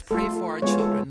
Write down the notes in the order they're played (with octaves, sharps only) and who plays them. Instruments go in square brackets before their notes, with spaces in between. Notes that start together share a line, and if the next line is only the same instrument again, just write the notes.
[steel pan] A3 F4 A4
G#3 B3 F4 C#5
A4